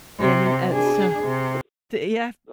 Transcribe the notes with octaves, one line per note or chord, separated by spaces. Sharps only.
C3
D4 G#4
C3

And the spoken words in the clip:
Jamen altså, det, ja,